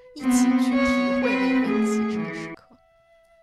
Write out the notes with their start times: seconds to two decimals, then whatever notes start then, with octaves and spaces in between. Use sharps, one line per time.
0.21 B3 C4
0.70 B3 C#5
1.24 C4 B4
1.62 A3 G#4
2.16 E3